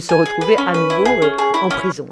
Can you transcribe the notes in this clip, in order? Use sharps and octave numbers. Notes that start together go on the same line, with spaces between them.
G#5
G#4
B4
C#4
B4
E4
G#4
C#4
G#4
E4
C#4